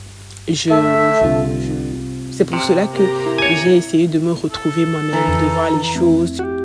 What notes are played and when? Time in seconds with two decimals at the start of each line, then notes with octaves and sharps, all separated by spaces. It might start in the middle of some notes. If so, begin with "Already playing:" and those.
0.71 A3 E5
2.53 C3
2.90 A#3 G4 A#5
3.38 C#5 G#5
4.52 A4
5.13 E3 A#5